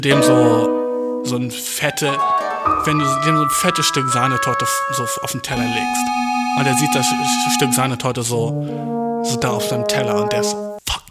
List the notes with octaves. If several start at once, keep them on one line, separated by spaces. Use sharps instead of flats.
B3 D#4 D5
G5
G#4 E5 C#6
C#5 E5 F#5
D#4 D5
A4
D6 D#6
E5 D6 B6
E4 E6
C#5
B3 G#5
D3
A#3
G#3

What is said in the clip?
dem so, so ein fette, wenn du dem so ein fettes Stück Sahnetorte so auf den Teller legst. Und er sieht das Stück Sahnetorte so, so da auf seinem Teller und der ist so, fuck